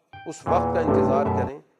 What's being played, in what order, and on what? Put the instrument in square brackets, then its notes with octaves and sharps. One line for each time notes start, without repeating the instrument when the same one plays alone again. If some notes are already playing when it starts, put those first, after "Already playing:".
[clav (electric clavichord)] G5
E2 A#2 E3
[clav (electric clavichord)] A1 G2 C3 [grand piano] A3 C#4 G4
[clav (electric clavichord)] F#2 B2 E5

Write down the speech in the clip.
اس وقت کا انتظار کریں